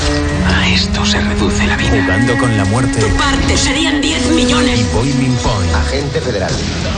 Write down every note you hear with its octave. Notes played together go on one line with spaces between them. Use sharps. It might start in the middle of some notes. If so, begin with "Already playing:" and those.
Already playing: D3
F#3
G#3
C#4
C#4
B3
B3